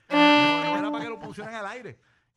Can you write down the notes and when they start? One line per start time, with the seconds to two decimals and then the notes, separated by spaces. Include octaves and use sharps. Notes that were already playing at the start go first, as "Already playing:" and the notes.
0.13 D4